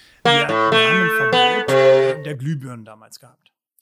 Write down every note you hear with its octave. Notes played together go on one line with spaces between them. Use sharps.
A#3
A2
A3
B3
C3